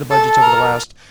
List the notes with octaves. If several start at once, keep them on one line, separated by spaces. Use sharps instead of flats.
A4
A#4